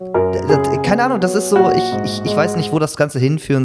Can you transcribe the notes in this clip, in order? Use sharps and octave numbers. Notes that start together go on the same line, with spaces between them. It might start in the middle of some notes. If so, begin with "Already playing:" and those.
Already playing: F#3
F#2 A#4
C#3 G#4
B3
F#3
A#1 F#4
G#2
G#3